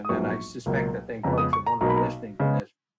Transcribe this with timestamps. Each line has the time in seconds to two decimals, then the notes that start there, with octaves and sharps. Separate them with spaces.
0.05 D#6
0.09 A#1 G#2 F#3 B3 C#6
0.66 C#2 B2 F#3 A#3
1.23 F2 C#3 G#3 B3 A#5
1.38 D#6
1.53 C#6
1.66 A#5
1.81 B1 B2 A#3 A#5
1.89 B5
1.96 A#5
2.40 C#3 G#3 B3